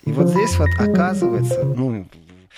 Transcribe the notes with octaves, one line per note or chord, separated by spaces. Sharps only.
D3
F3
B5
F2
A#6
G#3
F#3
G3
F4
B2
C5
C#3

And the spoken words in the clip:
И вот здесь вот оказывается, ну,